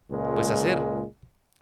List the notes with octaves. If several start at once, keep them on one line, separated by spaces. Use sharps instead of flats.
C#2 A#2 G#3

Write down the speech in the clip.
pues hacer